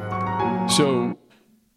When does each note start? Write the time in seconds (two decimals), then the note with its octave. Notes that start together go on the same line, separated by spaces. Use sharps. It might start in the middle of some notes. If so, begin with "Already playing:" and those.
Already playing: G#2 D#3 F#3 F#5
0.12 C#6
0.26 A#5
0.40 A#2 F#3 G#5
0.69 C#6